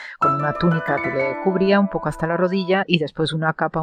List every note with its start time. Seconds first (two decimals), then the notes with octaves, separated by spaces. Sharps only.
0.22 E4 E6
0.39 D5
0.55 D5
0.71 B4 F#6
0.88 E4 A6
0.97 C#7
1.04 E4 B6
1.19 D4 C#7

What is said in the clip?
con una túnica que le cubría un poco hasta la rodilla y después una capa